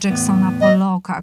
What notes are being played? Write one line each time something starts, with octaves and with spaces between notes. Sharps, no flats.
E2 A2 B3
D#5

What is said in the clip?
Jacksona Pollocka,